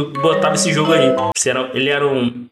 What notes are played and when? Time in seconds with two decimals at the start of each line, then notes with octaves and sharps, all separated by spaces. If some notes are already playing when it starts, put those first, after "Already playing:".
0.15 C#5 C#6
0.33 G3
0.85 E4 B4 C5 E5
1.17 G#2 G5 A5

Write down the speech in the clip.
botava esse jogo aí. Se era, ele era um.